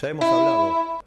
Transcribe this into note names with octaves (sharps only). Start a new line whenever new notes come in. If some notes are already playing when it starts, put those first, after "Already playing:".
E4